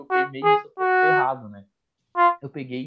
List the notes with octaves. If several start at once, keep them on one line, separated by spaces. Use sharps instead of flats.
F#4
G#4
F#4
F4